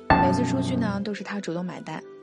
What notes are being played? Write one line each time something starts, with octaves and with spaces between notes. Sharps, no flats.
F#2 B2 F3 A5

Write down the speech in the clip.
每次出去呢，都是他主动买单。